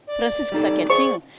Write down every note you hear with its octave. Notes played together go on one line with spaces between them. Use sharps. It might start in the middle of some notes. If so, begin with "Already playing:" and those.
D5
G3 D#4 A4
G#4 C5 E5 C#6